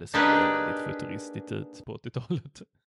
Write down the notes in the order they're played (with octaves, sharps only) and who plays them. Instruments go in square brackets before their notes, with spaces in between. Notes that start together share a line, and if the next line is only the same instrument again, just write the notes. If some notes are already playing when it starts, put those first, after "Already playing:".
[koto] A#3 D4 D#4 G4 G#4 B4